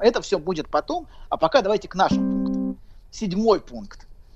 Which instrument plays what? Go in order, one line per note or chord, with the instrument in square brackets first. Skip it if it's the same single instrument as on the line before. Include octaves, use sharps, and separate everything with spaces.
[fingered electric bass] G3 C4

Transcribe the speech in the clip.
Это все будет потом, а пока давайте к нашим пунктам. Седьмой пункт.